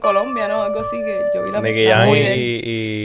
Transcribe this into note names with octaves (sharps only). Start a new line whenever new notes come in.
D5
A#2